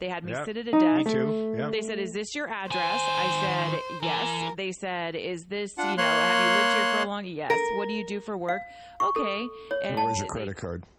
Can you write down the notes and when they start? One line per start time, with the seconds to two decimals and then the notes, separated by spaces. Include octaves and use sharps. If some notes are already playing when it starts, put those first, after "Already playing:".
0.73 D#4
1.06 A3
2.70 D#3 C5 G#5
4.03 E3 A#4
5.78 D4 F4 F#5
5.98 A#3 C#5 C6 F#6
7.50 A#4
8.49 F5
9.00 C#6
9.16 A4
9.71 C#5
9.97 A5